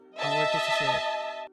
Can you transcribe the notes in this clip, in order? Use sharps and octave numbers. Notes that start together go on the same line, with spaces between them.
D#5 E5 A5